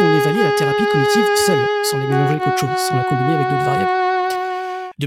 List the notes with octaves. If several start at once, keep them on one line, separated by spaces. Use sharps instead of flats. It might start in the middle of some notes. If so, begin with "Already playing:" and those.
Already playing: G#4
G#4
F#4
F#4
F#4